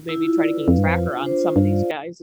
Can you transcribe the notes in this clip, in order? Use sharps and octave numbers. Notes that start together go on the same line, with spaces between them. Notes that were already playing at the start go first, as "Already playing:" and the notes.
E4
F4
D5
B4
F2 F5
G2 C5
F2
F4
D4
C5
F4
G2 F5
D5